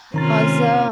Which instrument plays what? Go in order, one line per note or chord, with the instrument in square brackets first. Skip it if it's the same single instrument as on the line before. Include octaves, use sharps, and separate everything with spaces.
[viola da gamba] C3 C#4 F4 [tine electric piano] D#3 A#5 A6